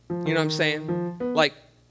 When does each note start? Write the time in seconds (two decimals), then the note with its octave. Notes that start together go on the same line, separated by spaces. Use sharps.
0.10 F3
0.26 D#3
0.88 F3
1.20 B3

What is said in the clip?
You know what i'm saying? Like